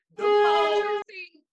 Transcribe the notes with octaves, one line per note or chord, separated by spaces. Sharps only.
G#4